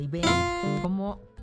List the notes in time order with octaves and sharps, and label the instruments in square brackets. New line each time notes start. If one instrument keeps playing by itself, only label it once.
[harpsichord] E4
[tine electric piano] F2 [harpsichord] F4
[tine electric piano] D3 G3